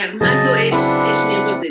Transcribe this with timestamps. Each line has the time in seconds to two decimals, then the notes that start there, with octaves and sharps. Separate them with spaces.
0.21 C#3 F#3 D#5 A5
0.71 C4 D4 E4 B4 D5 F#5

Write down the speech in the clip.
Armando es, es miembro de